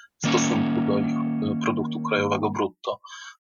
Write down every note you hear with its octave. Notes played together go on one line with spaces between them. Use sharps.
D#3 A#3 C#4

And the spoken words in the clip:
w stosunku do ich produktu krajowego brutto,